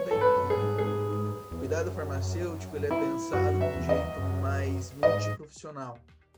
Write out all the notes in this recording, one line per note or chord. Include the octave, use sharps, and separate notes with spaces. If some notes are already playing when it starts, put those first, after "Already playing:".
Already playing: C#5
G#2 A4
B4
F#2
G#4
G#2
G#4
E2
F#2
E4
F#2 F#4
E5
E2
D#5
F#2
G#2 D#5